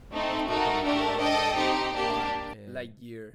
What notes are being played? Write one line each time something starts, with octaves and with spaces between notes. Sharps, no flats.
A3 C4 D#4
A3 D#4 F#4 A#4
A3 D4 G4 A#4
D4 A4 D#5 G5
C4 D#4 G4
A#3 D4 G4